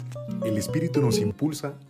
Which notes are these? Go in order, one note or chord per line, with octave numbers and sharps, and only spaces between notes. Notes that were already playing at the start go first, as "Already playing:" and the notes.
Already playing: B2
D5
F#3 A3
C#5
B2 B4
A4
F#3 A3 G#4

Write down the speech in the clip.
El Espíritu nos impulsa